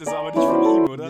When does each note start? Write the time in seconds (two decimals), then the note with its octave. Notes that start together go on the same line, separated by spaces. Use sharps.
0.06 D5 G#5 A#5
0.35 B3 C#4 D#4 E4
0.48 F#3 C5 D5
0.65 A4